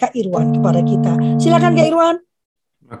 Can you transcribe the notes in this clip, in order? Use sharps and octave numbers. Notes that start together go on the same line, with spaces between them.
D3 A#3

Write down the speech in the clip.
Kak Irwan kepada kita. Silakan Kak Irwan. Terima